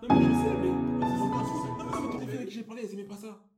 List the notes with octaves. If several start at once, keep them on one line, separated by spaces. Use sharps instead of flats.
E2 C#3 F#3 G#5
A5
B5
C#6